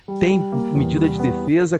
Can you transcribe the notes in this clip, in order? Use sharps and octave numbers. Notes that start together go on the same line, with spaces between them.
G3
G3
A#3
E2
G3
B3